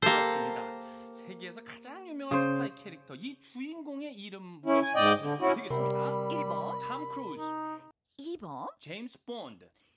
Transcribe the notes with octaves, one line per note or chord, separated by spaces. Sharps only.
A#3 G4 A4 C5
C#3 C5
C#4 E4
G#5
G#2 D5 D#5 G5
D3
C#4 E4 F#4
C3 G3 A#4 B5
D#4